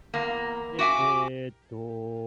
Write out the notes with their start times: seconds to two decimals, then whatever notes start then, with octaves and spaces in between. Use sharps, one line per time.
0.14 E2 A#3
0.79 F#4 E5 G#5 D6